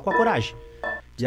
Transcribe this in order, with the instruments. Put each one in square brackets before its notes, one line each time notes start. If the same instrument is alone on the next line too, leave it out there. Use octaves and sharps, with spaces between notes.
[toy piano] F4 A#4 D#5
D#5